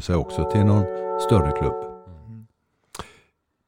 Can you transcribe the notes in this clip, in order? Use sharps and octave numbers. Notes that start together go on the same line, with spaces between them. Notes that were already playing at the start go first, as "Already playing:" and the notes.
F#3 A4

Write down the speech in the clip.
sig också till någon större klubb. Mm.